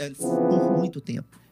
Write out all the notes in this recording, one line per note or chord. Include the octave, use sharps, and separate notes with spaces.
C#3 E3 F3 B3 C4